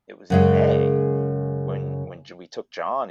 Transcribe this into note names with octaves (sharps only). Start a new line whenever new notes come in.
F#2 C#3 G#3